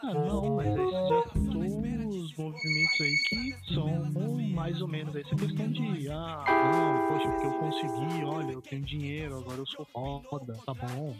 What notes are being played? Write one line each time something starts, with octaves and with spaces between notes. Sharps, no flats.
D3
C2
C#3
G#2
F#4
F#3
A#4
C#2 D#3
C#7
D3 F3
D3 D#3 G3
E4 G4 G#4 G5 B5 C7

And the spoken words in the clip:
Ah, não, mas aí você já citou os movimentos aí que são mais ou menos essa questão de, ah, não, poxa, porque eu consegui, olha, eu tenho dinheiro, agora eu sou foda, tá bom.